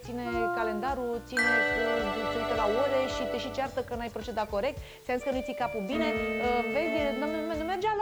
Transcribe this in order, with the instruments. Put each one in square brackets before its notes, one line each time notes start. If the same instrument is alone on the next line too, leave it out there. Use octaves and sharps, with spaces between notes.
[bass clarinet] F4
[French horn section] G#3 B4 D5 [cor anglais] D4 [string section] E5 F#5 [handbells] G6 B6
[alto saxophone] D5
[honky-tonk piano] A3 A#3 D#5 [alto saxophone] A4
[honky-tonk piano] A3 E5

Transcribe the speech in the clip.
ține calendarul, ține, se uită la ore și te și ceartă că n-ai procedat corect, ți-am zis că nu-i ții capul bine, uh, vezi, nu mergea